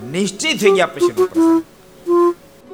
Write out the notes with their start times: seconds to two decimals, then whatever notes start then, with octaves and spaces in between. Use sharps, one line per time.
0.64 G4
1.00 F4
1.17 F#4
1.35 E4
2.07 F4